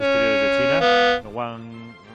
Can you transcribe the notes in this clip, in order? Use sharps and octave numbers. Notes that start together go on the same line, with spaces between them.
C#4
B3 F5